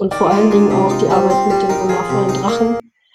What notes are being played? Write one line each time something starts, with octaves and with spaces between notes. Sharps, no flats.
D#3 D5
F4
G#3
D#4
G#3 D4
C3 D#4
D#4 F4
C5
G3
C5
C4
G3
D#4 A#4
F3 G#4
C3
D#4
A#3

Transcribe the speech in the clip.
Und vor allen Dingen auch die Arbeit mit den wundervollen Drachen.